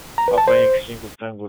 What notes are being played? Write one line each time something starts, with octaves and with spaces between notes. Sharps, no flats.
A#5
B4
A5
C5